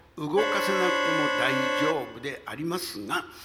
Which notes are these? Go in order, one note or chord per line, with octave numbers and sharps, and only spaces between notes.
D4 C5 C#5 B5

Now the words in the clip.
動かさなくても大丈夫でありますが